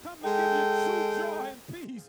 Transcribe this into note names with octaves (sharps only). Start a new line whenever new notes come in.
G#3 A4 G5